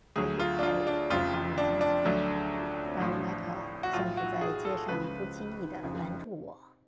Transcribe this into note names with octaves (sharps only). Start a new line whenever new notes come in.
D2 D3 F#3 G#4
F4
D4
F4
D4
F1 F2 C#3 F3 F4
F4
D4
D4
D2 D3 F#3
A1 A2 F3
F#4
B1 A2 F#3 F4
F#4
G#4
A4
C#2 C#3 F3 B4
F#1 F2 C#3 F3